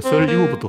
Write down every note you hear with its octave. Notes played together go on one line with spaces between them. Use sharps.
C4
A#3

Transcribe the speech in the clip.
설 이후부터